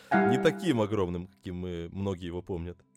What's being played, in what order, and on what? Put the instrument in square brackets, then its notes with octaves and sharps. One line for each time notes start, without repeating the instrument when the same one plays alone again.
[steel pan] G3 E4 F5 F#5 G#5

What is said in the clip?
не таким огромным, каким мы многие его помнят.